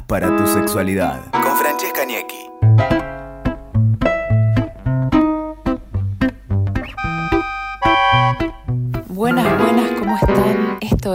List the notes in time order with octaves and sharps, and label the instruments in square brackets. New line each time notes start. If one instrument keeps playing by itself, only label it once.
[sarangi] G#3 [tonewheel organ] E4
[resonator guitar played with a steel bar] C4
A#3 B3 E4 F#4 B4
C#3 C5 E5 F5 G5
[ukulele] E5
D#4
[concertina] G5 D#6
[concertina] C#5 B5 [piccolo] G5
[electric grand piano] F3 F6
G1 G#2 G4 G#4 E5 C7
A#3 B3 E4 F4 G#4
G5 A#5
G3 G#3 B3 F#4